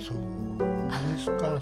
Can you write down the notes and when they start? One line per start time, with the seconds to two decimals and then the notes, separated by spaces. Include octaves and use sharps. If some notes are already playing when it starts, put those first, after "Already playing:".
Already playing: E4
0.14 F#3
0.37 A2
0.60 F#3 G4 B4
0.82 C3
1.05 C3
1.27 F#3 A4 C5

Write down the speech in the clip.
そうですか。